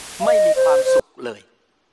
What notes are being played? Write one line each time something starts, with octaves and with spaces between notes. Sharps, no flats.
F5
D#5
C5
C5